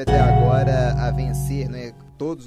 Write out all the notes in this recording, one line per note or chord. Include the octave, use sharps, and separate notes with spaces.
A#1 C#3 F#3 F#4 F#5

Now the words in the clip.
até agora a vencer, né? Todos